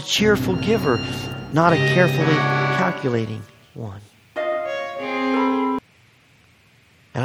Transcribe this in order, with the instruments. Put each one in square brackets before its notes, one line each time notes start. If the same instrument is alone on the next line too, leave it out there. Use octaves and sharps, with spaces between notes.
[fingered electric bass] A#1 G2 C3
[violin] F6
[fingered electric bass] G#2 C#3 [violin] G4 D#5
[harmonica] D4 E4 C#5 [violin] G4 F#5
[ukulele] F4 D#5 F5
[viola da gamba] C#5
C4 G#4
[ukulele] A4 B5